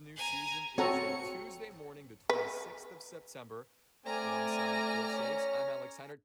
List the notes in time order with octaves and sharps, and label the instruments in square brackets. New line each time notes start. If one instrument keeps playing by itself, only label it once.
[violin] G#5 A#5
[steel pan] C4 A4 A#5 [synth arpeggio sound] F#4 C#5 [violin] C#7
[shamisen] B4
[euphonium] A3 [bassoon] C4 [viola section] D5 G#5 [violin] A#5 F6
[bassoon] C#4